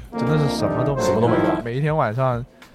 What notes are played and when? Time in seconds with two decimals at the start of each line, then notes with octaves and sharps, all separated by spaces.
0.14 F2 A#2 D3 A3 A#3
0.58 G2 C3 D#3 G3 A3 D#4
0.96 A#1 F#3 A3 C5
1.25 D#3 F3 E4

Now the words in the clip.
真的是什么都没什么都没干，每一天晚上。